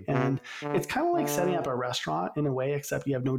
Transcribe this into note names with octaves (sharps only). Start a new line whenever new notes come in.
B2
D3
D3